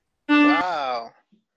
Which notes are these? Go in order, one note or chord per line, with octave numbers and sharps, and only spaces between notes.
D4